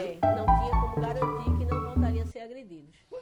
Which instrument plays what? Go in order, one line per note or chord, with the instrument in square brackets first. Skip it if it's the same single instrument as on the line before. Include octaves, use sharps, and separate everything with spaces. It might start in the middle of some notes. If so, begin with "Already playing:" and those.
[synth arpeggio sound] G2 E5 G5
A1 G5 B5
A1 A5 C#6
D3
D3 B5 D6
E2
D3 C#6 E6
E2